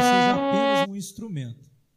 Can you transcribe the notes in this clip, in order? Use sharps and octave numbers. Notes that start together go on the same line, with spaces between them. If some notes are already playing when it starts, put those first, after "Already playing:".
Already playing: B3
C#4